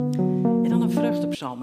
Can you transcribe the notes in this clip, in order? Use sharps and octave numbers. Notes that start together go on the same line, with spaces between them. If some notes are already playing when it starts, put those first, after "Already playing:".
Already playing: D3 B3
F#3
A#3
F3
D4